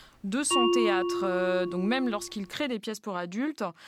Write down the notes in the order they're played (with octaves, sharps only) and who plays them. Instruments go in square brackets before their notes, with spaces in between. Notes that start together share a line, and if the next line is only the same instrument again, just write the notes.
[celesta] F4 C#6 F7